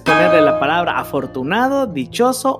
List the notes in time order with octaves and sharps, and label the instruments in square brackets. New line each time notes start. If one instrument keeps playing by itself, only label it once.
[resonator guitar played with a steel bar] F2 D#4 D#5 G#5